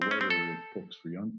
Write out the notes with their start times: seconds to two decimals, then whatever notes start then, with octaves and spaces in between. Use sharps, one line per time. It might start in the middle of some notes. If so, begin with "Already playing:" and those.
0.02 C4
0.11 C#4
0.21 C4
0.30 A4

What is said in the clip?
writer of books for young